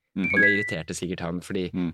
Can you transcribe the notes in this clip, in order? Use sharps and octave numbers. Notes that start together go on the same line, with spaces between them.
D7
C#7
G#6
B6